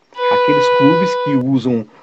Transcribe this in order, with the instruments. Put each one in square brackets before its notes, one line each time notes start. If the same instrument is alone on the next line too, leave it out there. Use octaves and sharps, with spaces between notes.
[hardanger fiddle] B4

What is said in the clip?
aqueles clubes que usam